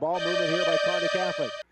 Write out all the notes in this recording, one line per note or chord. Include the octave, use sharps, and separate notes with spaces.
D5 D#5 G6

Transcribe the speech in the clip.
ball movement here by Kearney Catholic.